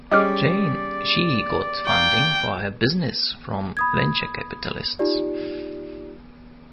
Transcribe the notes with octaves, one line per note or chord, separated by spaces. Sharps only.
G3 C#4 G#4 D5 D#5 D6 F6
F5 G5 A#5 C#6
B5 D#6 G#6
D#4 F4 G4 D5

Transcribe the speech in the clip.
Jane, she got funding for her business from venture capitalists.